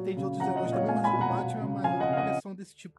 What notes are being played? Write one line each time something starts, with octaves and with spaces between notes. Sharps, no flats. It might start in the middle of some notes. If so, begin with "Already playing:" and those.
Already playing: A#2 F#3
C#3
F3 F#5 A#5
D#5 F#5
A#2
C#5 F5
G#3 F5 G#5
G#5 B5
B2
F#5 A#5
F#3
C#3
F3 F5 G#5
D#5 F#5
C#3 F5
D#5 F#5